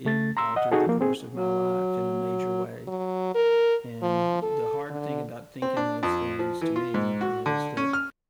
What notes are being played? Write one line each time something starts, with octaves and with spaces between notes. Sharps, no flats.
C#3 A3 A6
A#5 C6 E6
D#5 F#5
D#4 F#4 G#4 A4
F3 A#3
C4 G#4
F#3
F#3
A#4
F3
A4
D3
C4
D4
F2
F3
E3
F4
G#2
F#4
D3
C#4
F6